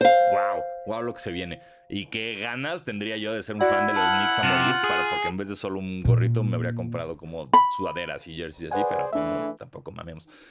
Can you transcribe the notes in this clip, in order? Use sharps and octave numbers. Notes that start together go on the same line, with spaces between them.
C5 F5
E4 F#4 D5 F#5
F#5 A5 F6
C3 F4
G#4 D#6
A#2
B5
G#4 B4 C5 D5 F#5 G#5
C#3 E3 A3 D4 E5